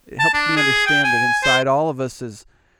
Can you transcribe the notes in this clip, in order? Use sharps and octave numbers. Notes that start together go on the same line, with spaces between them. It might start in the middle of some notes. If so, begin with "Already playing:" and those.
A5
D4
G#4
G5
G#5
C5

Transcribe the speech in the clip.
It helps me understand that inside all of us is